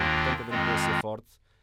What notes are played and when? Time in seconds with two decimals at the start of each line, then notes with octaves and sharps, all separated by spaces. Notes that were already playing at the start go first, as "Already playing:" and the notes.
Already playing: D#2 D#3 A#3 D4 F4
0.50 F2 D#3 G#3 C4 F4